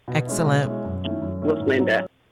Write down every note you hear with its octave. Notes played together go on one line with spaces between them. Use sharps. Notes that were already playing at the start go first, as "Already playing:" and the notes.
B2
G#3 C#4 E4
B2
G#3 C#4 E4
F#2
D#3 A3 C#4 E4
F#2
D#3 A3 C#4 E4
G#2
F#3 C#4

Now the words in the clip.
excellent. with Linda.